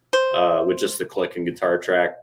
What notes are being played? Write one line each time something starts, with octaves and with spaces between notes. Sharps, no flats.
C5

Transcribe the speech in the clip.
uh, with just the click and guitar track.